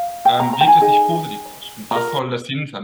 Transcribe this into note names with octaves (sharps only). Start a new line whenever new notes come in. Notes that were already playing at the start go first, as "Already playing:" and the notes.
Already playing: F5
G5
A#5
A#5
G5
G#5
D#4 G#4
F4 A#4 A#5